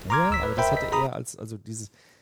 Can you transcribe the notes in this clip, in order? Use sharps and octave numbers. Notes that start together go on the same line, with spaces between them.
A#5 C6 D6 F6 G#6
D2 E6 B6
B4
A#4 C5 E5 G5 B5
D#5 B6
G#4 A#5 B5 D#6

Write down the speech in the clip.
Ja, aber das hätte er als, also dieses,